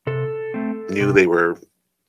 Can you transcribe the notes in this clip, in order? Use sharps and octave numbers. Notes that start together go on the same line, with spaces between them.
C3 A4
A3 C4
C3